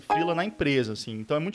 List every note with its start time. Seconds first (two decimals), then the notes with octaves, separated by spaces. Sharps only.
0.10 D#4 G#4 G#5